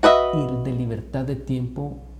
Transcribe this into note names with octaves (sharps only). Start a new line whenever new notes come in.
F#4 B4 D#5 E5